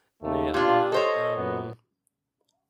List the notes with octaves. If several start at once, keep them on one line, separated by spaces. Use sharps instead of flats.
D#2 A3
A#2 D4 F4 G4
A4 C5 C#5 D#5
F#2 B3